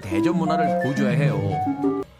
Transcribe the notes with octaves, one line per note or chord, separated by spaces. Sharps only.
E4
F#3
F5
C5
A6
G#3
D#3
D3
G#2
F#5
C#4
G4